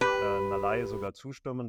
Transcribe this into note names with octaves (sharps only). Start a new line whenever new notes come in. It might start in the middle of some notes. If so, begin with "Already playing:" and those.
G4 B4